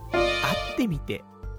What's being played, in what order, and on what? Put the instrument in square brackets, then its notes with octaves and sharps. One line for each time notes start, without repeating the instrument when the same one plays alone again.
[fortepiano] F4 [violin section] D5 D#5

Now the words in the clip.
会ってみて、